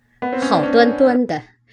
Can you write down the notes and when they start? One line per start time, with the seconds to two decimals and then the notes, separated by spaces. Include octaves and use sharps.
0.22 B3
0.32 C4
0.42 C#4
0.53 D4
0.63 C#4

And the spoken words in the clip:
：“好端端的，